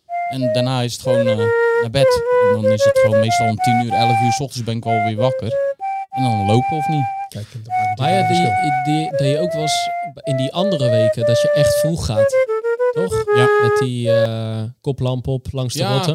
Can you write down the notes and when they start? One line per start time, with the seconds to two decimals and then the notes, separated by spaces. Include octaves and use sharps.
0.10 F5
0.41 D#5
1.05 C5
1.14 C#5
1.24 C5
1.37 A#4
2.00 C5
2.09 B4
2.17 A#4
2.26 B4
2.63 C5
2.79 C#5
2.95 C5
3.12 C#5
3.28 F5
3.59 F#5
3.90 G5
4.86 F5
5.17 C5
5.49 C#5
5.81 G5
6.12 G5
7.71 F#5
8.03 F#5
9.12 C#5
9.24 D5
9.36 D#5
9.49 E5
9.61 F5
10.25 E5
10.57 D5
10.80 D5
10.89 D#5
11.20 D5
12.16 C#5
12.32 C5
12.48 A4
12.63 A#4
12.79 B4
12.95 A#4
13.10 A4
13.26 G#4
14.06 C#5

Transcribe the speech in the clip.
En daarna is het gewoon eh, naar bed. En dan is het gewoon meestal om tien uur, elf uur 's ochtends ben ik wel weer wakker. En dan lopen of niet. Kijk, dat maakt Maar ja, wel een verschil. die, die, deed je ook wel eens in die andere weken dat je echt vroeg gaat. Toch? Ja. Met die eh, koplamp op langs de Ja, rotte.